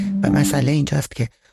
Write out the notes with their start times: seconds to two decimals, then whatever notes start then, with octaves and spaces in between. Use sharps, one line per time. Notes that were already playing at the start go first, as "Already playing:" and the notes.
Already playing: G3
0.27 D4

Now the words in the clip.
و مسئله اینجاست که